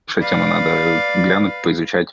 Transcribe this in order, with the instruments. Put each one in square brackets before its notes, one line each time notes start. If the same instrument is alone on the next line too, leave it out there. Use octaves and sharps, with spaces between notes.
[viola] B4 F5 [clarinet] D5